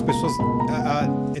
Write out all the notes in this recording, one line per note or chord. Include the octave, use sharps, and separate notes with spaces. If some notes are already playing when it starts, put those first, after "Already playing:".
Already playing: C#2 B2 A#3
A#5
B5
C#2 B2 A#3 B5
A#5
F#5
C#3 G#3 B3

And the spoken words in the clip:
pessoas ah, ah,